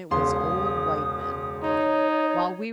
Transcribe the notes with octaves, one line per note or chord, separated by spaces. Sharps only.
E1 C#2 C6 D#6
D#4 C#5